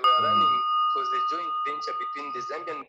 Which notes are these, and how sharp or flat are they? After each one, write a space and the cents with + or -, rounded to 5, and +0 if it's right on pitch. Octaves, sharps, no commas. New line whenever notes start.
D#6 -20